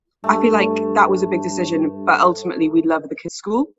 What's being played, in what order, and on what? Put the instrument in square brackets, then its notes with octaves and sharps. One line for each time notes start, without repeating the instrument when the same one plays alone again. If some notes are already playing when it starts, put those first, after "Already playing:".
[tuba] G2 [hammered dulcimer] A3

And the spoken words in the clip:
I feel like that was a big decision, but ultimately we love the kids' school